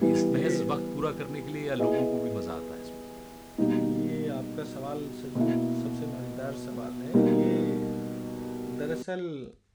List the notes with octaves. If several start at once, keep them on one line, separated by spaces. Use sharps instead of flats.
E3 G3 B3
B3 E4 G#4 D#5
B2 G3 A#3 D#4
B2 A#3 E4
B2 G3 A#3 D#4 A#4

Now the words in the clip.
इस महज वक्त पूरा करने के लिए या लोगों को भी मज़ा आता है इसमें? ये आपका सवाल सचमुच सबसे मज़ेदार सवाल है ये दरअसल